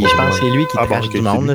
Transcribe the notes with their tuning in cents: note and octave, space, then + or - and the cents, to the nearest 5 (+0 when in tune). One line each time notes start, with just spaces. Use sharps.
B4 +45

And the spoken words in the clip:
pas je vraiment- pense que c'est lui qui Ah bon, ok, du monde.